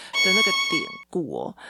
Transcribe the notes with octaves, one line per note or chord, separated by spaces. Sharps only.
C#6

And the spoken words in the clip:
的那个典故哦。